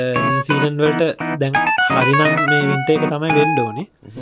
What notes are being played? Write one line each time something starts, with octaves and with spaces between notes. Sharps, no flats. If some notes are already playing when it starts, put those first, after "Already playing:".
C#3 E3 A3 C#5
D#3 F#3 B3 D#4 B4
E3 B3 D#4
E3 B3 D#4
E3 B3 D#4 G#5
A5
F#5
C#3 F#3 A3 D#4 D#5
B4
C#5
C#3 E3 B3 D#4 D#5
E5
F#5
F#3 A3 C#4
D#3 F#3 B3 D#4
C#3 E3 G#3 G#5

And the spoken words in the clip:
නිවසීලන් වලට දැන් හරිනං මේ වින්ට එක තමයි වෙන්ඩෝනේ